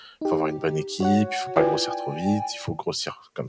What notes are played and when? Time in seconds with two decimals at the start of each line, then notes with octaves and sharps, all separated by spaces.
0.21 D#4 G4
1.00 F#4 C#5 F#5
1.56 E4 F4 B4 D5 G5 G#5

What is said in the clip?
faut avoir une bonne équipe, il faut pas grossir trop vite, il faut grossir comme